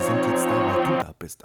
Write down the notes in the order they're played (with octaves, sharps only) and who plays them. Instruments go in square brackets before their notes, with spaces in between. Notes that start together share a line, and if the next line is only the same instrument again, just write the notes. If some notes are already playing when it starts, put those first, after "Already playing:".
Already playing: [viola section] F3 C4 D#4 C#5
C#5